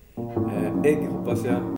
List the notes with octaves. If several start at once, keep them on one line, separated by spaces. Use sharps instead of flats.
A#2
A2
F2
F#2
A2
F#2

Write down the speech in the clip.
Eh, ägg hoppas jag